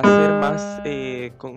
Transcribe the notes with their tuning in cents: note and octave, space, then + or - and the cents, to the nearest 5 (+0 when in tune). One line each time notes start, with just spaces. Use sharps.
G#3 -40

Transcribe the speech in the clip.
hacer más, eh, con